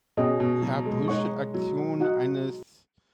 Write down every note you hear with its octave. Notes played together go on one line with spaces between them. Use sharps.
B2 C#4 G#4 D#5
B2
F#3
G#3
G#3 D#4 G#4 C#5 F#5 C#6
F#3
D#4 F#4 D#5 F#5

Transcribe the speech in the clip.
ja, Bullshit-Aktion eines